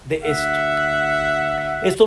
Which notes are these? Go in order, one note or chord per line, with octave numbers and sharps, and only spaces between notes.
D2 E5 F#5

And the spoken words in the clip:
de esto? Esto